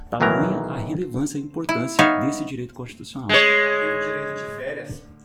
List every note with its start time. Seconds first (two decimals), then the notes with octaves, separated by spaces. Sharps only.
0.20 B1 D#3 E3 F#3 A#4 A#5
1.69 E4
1.99 B3 D#4 C#5 E5 F5
3.29 G#3 C#5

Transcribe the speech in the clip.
Tamanha a relevância e importância desse direito constitucional. Aqui o direito de férias,